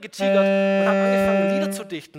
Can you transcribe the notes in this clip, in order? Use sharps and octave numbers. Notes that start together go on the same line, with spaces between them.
G3